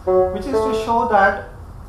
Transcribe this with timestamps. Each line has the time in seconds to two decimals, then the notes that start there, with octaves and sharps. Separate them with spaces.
0.07 F#3
0.53 A3